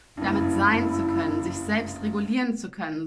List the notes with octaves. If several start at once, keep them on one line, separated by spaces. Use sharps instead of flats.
F#1 G2 E4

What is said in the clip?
damit sein zu können, sich selbst regulieren zu können.